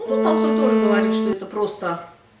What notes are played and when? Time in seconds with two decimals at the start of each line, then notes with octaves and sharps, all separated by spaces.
0.10 A3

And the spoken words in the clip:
Ну, тут Толстой тоже говорит, что это просто